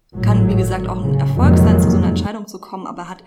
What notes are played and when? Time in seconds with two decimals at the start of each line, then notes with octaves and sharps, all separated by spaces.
0.14 G#1 A2 F#3
1.01 C#3
1.36 F2 G#2 C3 D#3 F#3 A#3